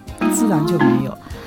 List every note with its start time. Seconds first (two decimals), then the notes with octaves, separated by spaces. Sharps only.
0.21 G3 A#3 D#4 F4
0.36 D#4
0.51 D#4
0.65 F4
0.79 A3 C4 D#4 F4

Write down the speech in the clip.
自然就没有哦。